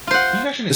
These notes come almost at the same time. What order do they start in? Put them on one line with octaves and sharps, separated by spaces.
F4 C5 F#5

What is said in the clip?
应该是那个。